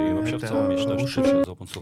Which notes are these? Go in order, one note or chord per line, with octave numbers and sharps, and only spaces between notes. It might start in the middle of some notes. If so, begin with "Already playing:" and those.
Already playing: D#4
C#4
C4
C#4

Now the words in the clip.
И вообще в целом я считаю, что сейчас open source.